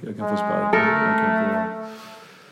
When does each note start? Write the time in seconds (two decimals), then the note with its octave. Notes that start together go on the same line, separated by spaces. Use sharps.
0.21 G#3
0.73 A3 A4 A#4